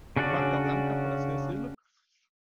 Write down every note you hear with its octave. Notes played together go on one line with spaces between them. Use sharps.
C#3 C#4 D4 F#4 D5